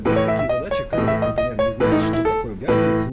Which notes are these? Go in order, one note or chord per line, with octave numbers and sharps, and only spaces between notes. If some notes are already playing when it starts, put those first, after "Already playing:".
A2 E3 B4
C#5
E5
E5
D#5
C#5
A2 E3 D#5
E5
D#5
D#5
C#5
A2 E3 B4
D#4
E4
E4
A4
A2 E3 B4